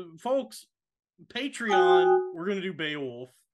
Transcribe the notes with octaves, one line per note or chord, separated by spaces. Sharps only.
F#4 G5 G#5 D#6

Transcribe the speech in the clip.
Folks, Patreon, we're gonna do Beowulf.